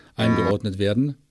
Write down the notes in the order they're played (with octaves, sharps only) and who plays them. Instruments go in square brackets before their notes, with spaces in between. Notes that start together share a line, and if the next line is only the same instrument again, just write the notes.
[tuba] F2 [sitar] B2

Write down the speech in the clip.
eingeordnet werden.